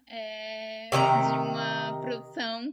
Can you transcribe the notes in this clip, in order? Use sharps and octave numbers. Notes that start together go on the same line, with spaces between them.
C3 D#3 B4 A#5